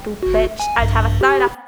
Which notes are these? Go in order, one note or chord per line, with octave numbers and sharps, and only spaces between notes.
G1 F#4
G#5
A#1 G2
G4